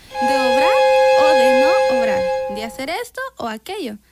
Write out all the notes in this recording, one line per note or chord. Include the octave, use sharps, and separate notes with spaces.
C5 G#5